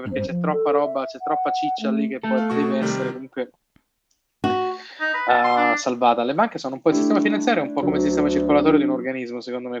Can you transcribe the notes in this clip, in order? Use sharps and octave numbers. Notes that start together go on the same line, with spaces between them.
C5
F3
A4
E5
F#5
A3
A3 A4
F5
B2 F#4 C#6
C3 D#3 G3
F#4
D#4
B4
A5
C6
D4
A3 D4 E4 G4
D2 F#3